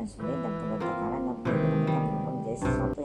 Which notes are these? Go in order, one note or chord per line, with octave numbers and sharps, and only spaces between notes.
E3
A#3 C4 F4
C3 D#3 E3
G3
B1 G2 C3